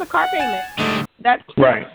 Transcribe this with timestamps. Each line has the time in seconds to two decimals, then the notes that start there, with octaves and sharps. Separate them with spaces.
0.21 F#5
0.40 G#5 A6 E7
0.79 A#1 G#2 D3 G3 A3 D#5